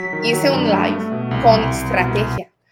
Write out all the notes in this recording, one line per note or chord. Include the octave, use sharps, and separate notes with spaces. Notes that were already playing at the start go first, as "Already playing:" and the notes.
Already playing: F#3 B6
D#3
F#3
G2
A3
A3
B2
C2
C2
C2
B2
C2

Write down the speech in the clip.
hice un live con estrategia,